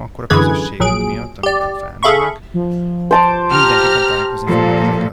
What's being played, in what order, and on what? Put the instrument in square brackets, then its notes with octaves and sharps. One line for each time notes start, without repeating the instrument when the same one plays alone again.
[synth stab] F#2 D3 E3 G#4 B4 G#6
A#1 A#2 F#3 G#4 D7
G4 D5
G#4 A4 E5 F5 B5 C#6
[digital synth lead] F3
[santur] C5 A5 D6
[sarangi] G4 [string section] A#5 F6
[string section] A#2 [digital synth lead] F3 [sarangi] A4